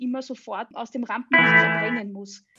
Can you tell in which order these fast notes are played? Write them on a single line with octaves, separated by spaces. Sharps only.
E4 E3 A3